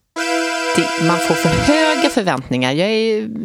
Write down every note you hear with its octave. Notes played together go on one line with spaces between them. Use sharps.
E4 B4 F5 G6 D7 E7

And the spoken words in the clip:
det, man får för höga förväntningar. Jag är,